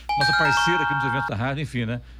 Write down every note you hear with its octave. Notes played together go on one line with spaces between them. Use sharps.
G#5
G6
F6
A#5
C#6